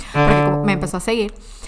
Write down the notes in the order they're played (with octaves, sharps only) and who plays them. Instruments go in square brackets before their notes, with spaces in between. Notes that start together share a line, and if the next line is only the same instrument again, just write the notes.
[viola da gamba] D3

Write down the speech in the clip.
porque me empezó a seguir.